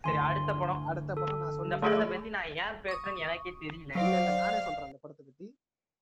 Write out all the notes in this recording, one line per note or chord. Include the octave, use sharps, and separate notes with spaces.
D1 G1 D2 G#5 C6
A4
A3 G#4 A4 E5 F#6 G6 D7
C#6 D#6
F#3 C5 D5 F5